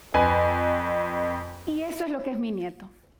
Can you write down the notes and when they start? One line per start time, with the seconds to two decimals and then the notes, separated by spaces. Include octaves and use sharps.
0.14 F2 B4 G#5